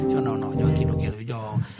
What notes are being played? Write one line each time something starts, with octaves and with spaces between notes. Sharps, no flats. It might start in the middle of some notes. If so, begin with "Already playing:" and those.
Already playing: G2 D3 G3 C4 G4
F1 D#2 D#3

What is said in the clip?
Yo no, no, yo aquí no quiero, yo